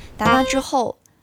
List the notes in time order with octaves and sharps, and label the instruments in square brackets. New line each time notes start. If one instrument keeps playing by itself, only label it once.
[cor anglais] A#3 [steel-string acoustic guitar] C5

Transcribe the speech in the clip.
打那之后，